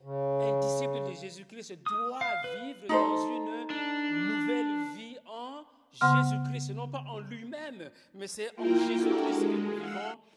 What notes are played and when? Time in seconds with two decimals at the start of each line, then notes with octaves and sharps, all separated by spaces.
0.01 C#3
1.86 D#6
2.21 F5
2.44 B4
2.89 D#4 A4 C5
3.70 D4
6.01 C#3 B3 F#5 C6 F6
8.55 A#3 E4 F4 A#4 G5
8.97 D4 E4 F#4 G4 A4 A#4
9.27 G#3
9.75 F5 F#5 E6